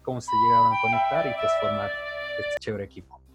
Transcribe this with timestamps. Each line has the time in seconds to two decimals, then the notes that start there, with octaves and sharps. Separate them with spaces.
0.27 B5
0.70 G5
0.92 E5
1.15 D5
1.36 E5
1.58 D5